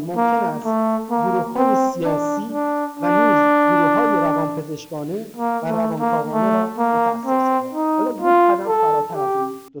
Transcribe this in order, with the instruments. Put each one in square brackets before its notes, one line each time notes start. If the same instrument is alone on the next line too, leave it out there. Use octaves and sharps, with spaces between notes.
[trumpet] A#3
A3
A#3
C4
D4
D4
D4
A#3
A3
A#3
A3
A#3
C4
D#4
F4
A4
G4